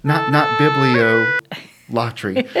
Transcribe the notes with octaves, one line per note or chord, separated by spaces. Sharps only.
A4
A4
C#5
B4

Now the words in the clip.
Not not bibliolatry.